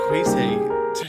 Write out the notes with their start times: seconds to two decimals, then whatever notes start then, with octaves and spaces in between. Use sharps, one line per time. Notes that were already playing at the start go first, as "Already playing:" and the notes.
Already playing: A#4 C5
0.10 G#4
0.26 C#3 G3 A#3 D#4 G4
0.48 G#4
0.70 A#4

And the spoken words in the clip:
queasy to